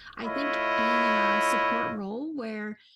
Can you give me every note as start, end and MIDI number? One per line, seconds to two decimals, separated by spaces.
0.25 1.95 57
0.25 1.95 64
0.25 1.95 65
0.25 1.95 73
0.25 1.95 75
0.25 1.95 83